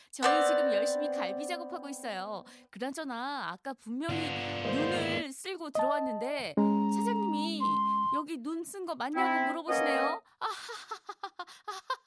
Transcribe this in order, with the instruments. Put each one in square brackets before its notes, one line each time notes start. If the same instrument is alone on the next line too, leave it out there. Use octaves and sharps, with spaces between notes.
[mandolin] B3 C4 D5
[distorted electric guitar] B3 F4 [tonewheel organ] D4 [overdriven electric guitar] D5 F#5
[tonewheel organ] D#3 G#3 A#3 [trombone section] C5
[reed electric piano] D#5 A5
[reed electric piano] G#3 C#4 [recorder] A#5
[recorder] C6
[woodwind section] C4 E4
A#3 B3 C#4 C#5 D#5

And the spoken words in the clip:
저희 지금 열심히 갈비 작업하고 있어요. 그나저나, 아까 분명히 눈을 쓸고 들어왔는데, 사장님이 여기 눈 쓴 거 맞냐고 물어보시네요. 아